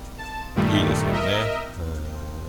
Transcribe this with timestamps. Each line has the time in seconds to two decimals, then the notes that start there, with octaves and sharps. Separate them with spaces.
0.18 A5
0.55 G2 A#2 D#3 G3 A3
1.13 A#4 D#5 E5